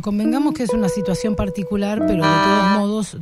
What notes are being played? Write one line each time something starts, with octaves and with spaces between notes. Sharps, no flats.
D#4
B4
F#2 D#4 E5
G3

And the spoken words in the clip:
convengamos que es una situación particular, pero de todos modos